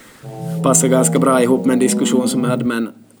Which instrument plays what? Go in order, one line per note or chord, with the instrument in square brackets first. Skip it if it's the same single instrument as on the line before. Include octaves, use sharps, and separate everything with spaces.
[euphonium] A2 [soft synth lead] C3
[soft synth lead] E3
[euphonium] G#2
A#2
[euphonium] A#2 [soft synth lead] F3
[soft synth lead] F#3
F#3
[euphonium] A#2 [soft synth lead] F#3
[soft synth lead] F#3
[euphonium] B2 [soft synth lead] G#3
[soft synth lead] A#3
[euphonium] C3 [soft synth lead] A3
[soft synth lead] G#3
D3
C3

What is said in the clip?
Passar ganska bra ihop med en diskussion som jag hade med en